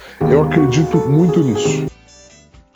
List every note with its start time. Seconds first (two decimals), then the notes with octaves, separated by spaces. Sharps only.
0.20 D#2 D#3 G#3 B3 G4
0.57 F#4
0.93 A4
1.29 G#4
1.55 G#4
1.64 C3 D#3 G#3 G4